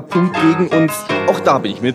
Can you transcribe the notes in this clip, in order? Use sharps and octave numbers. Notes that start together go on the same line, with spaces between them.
G3 F4
F3 F#3 D#4 G#4 F5 A5
A#3 D#5
G#3
E3 D4 F#4 A#4 C5